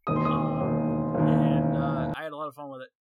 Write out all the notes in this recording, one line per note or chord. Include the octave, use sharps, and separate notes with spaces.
E1 D#2 D#3 D#6
C6
D#6
E1 D#2 D#3
E1 D#2 D#3